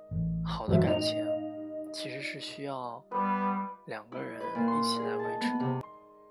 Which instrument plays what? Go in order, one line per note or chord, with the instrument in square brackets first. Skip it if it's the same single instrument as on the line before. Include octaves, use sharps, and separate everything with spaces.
[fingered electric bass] A1
[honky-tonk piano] A1 F#2 E5 [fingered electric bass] A2 A3
[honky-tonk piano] D#4 D#5 F7
[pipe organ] G3 [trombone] B3 [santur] B4
[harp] E4
B4
A#2
C6
G#4
A5
B3
C3